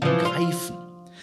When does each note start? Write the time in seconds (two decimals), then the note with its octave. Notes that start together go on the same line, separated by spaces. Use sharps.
0.02 E3 F3
0.25 F4